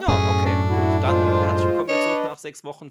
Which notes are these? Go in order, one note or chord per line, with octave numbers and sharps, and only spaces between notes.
F#2 A2 C#4 G#4
D4
E4 F#4
G#3 F4 C5
D4 B4 C#5 D#5